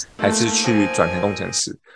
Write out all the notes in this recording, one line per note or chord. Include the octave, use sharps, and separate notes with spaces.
A3 A#3 D#4 F4 E6 G6
F3 G#5 D#6 A#6 D7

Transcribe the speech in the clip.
还是去转成工程师？